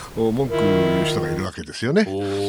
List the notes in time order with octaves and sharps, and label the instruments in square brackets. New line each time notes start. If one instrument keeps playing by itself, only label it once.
[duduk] D#3 [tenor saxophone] E4 [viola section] F4 [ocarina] A#4